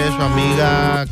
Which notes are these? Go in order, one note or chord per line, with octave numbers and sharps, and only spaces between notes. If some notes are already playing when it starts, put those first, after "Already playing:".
Already playing: C#4
D#2 C#3 F#3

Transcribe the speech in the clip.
de su amiga